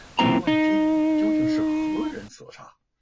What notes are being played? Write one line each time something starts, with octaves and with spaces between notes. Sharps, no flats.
F#2 A#2 E3 C4 A#5
D#4